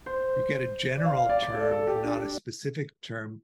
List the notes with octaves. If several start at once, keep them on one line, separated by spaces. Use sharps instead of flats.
C5
D5
F5
F5
D5
D5
A4
A4
G4
D4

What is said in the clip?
you get a general term and not a specific term.